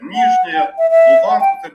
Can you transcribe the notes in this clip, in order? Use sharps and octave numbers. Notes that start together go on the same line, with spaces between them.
F#5
G5
E5
E5
F#5
G5